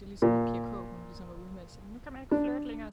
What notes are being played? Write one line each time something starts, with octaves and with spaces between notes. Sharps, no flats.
A#2
D4